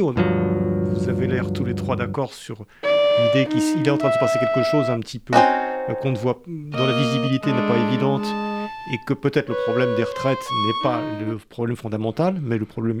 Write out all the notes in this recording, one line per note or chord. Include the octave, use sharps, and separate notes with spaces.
D2 G2 F3 F#3
D5
D#4
E5
C4 C#4 D#4 F#4
A#3 D#5
G#3 A3 D4
A5
B4 C#5
C5
C#6
D#4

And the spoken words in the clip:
vous avez l'air tous les trois d'accord sur l'idée qu'il est en train de se passer quelque chose un petit peu qu'on ne voit, dont la visibilité n'est pas évidente et que peut-être le problème des retraites n'est pas le problème fondamental, mais le problème